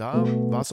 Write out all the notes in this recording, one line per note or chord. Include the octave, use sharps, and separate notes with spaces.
B2 A3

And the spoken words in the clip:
da war es